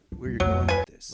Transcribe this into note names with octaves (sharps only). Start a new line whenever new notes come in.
D4
C2
D1 F2 F#3
B4 G#5